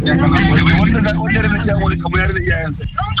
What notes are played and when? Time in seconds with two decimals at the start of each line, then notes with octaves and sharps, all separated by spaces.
0.01 D3 E3 F3 C4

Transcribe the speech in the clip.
tsaya kana wanda da wanda da iya wani kamar yar da iyayensa don